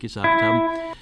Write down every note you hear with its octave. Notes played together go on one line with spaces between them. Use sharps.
E4